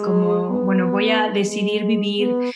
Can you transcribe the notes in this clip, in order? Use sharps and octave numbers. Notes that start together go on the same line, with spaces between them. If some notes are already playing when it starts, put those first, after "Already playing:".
Already playing: G#3
B3
G#3
B3